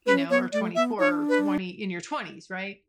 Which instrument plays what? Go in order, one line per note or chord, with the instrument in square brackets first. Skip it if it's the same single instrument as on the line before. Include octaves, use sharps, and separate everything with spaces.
[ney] C#4 [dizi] B4
[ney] B3 [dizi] C#5
[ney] A3 [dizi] D5
[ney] B3 [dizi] E5
[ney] D4 E4 [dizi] C#5
[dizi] B4